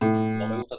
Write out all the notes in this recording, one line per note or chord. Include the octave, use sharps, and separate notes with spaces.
A2